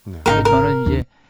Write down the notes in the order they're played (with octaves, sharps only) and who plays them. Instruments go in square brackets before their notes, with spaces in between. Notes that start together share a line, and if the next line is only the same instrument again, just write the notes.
[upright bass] G#1 C#3 [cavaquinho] D#4 G4 A#4
[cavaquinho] A#4
[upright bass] D#2 D4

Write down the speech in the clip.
네. 그래서 저는 이제